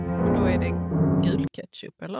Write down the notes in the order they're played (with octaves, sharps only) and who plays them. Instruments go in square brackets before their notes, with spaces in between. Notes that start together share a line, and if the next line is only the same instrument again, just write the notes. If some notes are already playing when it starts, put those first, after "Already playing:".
Already playing: [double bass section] F2 F3
[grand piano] A#1 A#2 G#3 B3
G#1 F#2 C#3